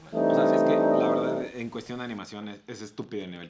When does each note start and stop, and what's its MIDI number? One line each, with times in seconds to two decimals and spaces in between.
0.14 1.44 52
0.14 1.44 55
0.14 1.44 57
0.14 1.44 60
0.14 1.44 62
0.14 1.44 63